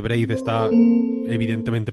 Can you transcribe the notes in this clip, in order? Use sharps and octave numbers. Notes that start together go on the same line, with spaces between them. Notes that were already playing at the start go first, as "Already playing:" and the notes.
Already playing: C4
C5
A#4
A4
A#3 A#4